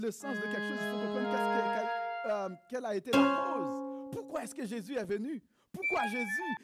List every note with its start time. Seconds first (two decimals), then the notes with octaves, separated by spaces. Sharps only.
0.23 G#3 G#4
0.76 E5
1.24 A#4 F5
3.13 C#4 C5
5.83 D7
5.97 G#5
6.11 D7
6.28 A6
6.40 A5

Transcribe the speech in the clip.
le sens de quelque chose, il faut comprendre quelle a été la cause. Pourquoi est-ce que Jésus est venu? Pourquoi Jésus